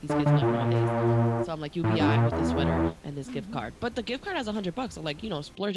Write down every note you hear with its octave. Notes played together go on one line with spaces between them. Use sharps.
D3
D3
A#2
A2
G2
A2
A#2
E2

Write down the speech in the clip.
these kids are like nowadays. So I'm like, alright with this sweater and this gift Mhm. card. But the gift card has a hundred bucks. So like, you know, splurge